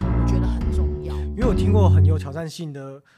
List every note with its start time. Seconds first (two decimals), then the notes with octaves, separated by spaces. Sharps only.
0.01 A#1
0.61 D2
1.42 F#2 C#4